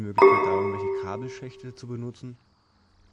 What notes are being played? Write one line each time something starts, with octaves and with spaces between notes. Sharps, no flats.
G4 A#5